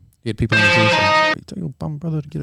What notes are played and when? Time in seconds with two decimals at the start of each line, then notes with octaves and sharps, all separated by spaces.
0.53 C5 A5
0.92 D#4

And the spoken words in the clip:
he had people in his ear saying, "Bro, you tell your bum brother to get